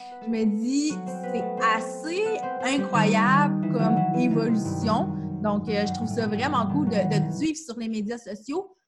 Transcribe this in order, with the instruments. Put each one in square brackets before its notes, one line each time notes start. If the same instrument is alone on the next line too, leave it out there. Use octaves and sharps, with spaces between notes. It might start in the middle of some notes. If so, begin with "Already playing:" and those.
Already playing: [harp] B3
B4
A3 A4
F#3 F#4
C4 C5
B3 B4
A3 A4
C4 C5
B3 B4
C4 C5
C4 C5
G3 G4
D#3 D#4
D#3 D#4
E3 E4
F#3 F#4
E3 E4
E3 E4
D#3 D#4
C3 C4
G2 G3
F#2 F#3
F#2 F#3
G2 G3
A2 A3
A3
B2 B3
G2 G3
E3
D#3
F#3
E3
D#3
E3